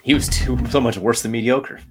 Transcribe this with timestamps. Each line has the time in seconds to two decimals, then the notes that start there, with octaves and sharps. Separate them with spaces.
0.14 F#1 E2
0.28 D#1
0.41 C2 C4
0.59 A#3
0.72 E2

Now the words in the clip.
He was too so much worse than mediocre.